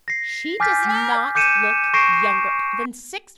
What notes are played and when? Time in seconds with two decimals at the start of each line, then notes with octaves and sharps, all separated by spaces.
0.08 A#6 C7
0.60 G#5 D6 F6 G6 A6 B6
1.35 D6 G6 C#7 D#7 E7
1.94 C#6 A#6 C7 D7 E7